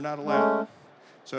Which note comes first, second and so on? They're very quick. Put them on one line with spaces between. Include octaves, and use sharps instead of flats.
G#3 C#4 A3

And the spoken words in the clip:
not allowed. So